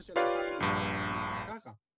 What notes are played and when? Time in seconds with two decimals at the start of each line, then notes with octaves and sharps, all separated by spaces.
0.16 F4 G4 B4 C#5 D5 F5
0.60 A#1 G2